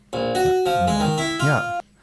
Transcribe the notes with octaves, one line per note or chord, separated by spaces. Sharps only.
A#1
F#4
F3
G#3
D#3
E4
F4